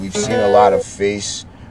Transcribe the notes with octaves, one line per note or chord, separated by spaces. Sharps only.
G#3
C3
B3